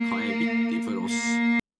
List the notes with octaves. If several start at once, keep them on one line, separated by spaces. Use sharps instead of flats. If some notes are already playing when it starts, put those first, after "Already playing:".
Already playing: A#3
A#3